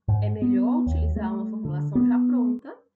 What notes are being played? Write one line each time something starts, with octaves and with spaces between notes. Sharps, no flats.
G#2
B3
D#2
A3
D3
B3